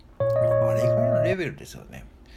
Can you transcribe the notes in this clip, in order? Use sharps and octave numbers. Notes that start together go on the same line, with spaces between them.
A#2 C#5
D#5
A#2
C#5
A#2
A#2 D#5
A#2 E5
D#5